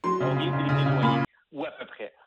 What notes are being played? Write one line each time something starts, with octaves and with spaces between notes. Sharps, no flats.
F#3 C6
C#3
C#3
C#3
C#3
C#3
A#2 B5